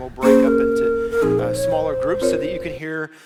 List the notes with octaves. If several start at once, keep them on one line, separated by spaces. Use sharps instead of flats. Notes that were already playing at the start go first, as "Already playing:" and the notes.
A#3 C#4 G#4 C5
A#4
A#4
A#2 F3 C4 D#4 G#4
C5
C#5
C5
C4 F4 A#4 C#5